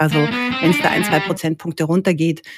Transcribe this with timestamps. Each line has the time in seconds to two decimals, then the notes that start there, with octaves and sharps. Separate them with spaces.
0.12 A#3
0.32 B3
0.52 C4
0.66 D#4
0.71 D4
0.81 D#4
0.91 A3
1.00 G#3
1.11 G3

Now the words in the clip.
Also wenn es da ein, zwei Prozentpunkte runtergeht,